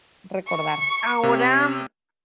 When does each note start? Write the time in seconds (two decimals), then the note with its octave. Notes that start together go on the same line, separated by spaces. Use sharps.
0.47 C#6
1.23 C3 C#5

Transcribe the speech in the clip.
recordar. Ahora,